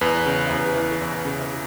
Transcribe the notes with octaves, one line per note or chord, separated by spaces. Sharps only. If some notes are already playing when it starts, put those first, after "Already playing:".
E2 B4
C#3
E2
E3
E2
C#3